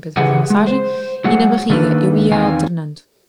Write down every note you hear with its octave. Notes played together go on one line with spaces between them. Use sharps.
C#3 E3 G4 G#4 F#5
G#3
C5
F#3 G#3 A#3 G#4 F#5
D#3 A#3 D4 A4 B4
E2 D#3 C4 F5 G#5 A#5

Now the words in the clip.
Pedro fazia a massagem, e na barriga eu ia alternando.